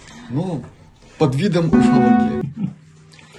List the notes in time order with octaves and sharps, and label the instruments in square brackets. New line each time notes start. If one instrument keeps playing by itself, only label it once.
[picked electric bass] A3 B3 [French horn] F#4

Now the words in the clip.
ну, под видом уфологии.